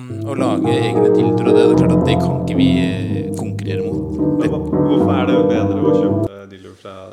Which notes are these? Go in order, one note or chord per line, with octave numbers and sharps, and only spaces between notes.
A2
E3 G3 C4 D#4
A#2
F#3 A#3 D#4 G#4
A#2
F#3 A#3 D#4 G#4
F1
F2 C3 F3
F1
F2 C3 F3
G#1
G2 D#3 G3 A#3
G#1
G2 D#3 G3 A#3
D#2
D3 F#3 B3 D#4
D#2
D3 F#3 B3 D#4
G2
D#3 G3 B3 D4
G2
D#3 G3 B3 D4
A2